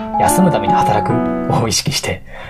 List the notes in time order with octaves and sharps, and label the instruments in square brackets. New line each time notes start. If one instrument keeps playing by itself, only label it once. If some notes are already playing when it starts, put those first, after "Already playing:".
Already playing: [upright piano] A3
[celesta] G#5
[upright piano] D4 F4 [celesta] A5
[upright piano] F#3 [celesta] G#5
[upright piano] B3 E4